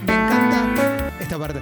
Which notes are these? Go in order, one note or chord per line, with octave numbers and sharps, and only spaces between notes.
A3
B3
C#4